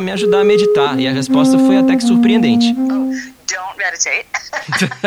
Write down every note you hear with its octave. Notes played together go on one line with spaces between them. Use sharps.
G#4
C4
C4
A#3
C4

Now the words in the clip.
me ajudar a meditar. E a resposta foi até que surpreendente. Oh, don't meditate.